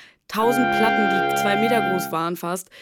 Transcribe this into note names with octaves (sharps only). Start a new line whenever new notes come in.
C#2 F5 G5